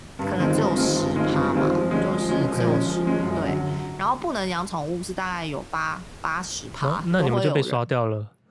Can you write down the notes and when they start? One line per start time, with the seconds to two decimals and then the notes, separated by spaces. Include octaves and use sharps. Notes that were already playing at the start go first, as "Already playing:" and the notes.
0.19 G2
0.38 D#3 G#3 C4 F4
0.58 G2
0.77 D#3 G#3 C4 F4
0.96 G2
1.15 D#3 G#3 C4 F4
1.34 G2
1.53 D#3 G#3 C4 F4
1.72 F3
1.91 G#3 C#4
2.10 F3
2.29 G#3 C#4
2.48 F3
2.67 G#3 C#4
2.86 F3
3.05 G#3 C#4
3.24 F#2
3.43 D3
3.48 F#3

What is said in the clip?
可能只有十趴吧，就是只有十.对，然后不能养宠物是大概有八八十趴，那你们就被刷掉了，